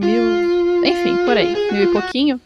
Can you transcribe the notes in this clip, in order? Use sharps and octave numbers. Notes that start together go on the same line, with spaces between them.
F4
F4
G#4
F4
G#4
F#4
F4
F#4